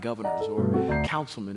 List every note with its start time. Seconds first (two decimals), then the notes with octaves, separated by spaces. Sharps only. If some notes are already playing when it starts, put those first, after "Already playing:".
0.24 D5 D#5 F#5 A#5
0.40 A4
0.57 G2 B2 A3
0.72 C4 F#4 A4
0.88 D2 D5 A#5 G6 C7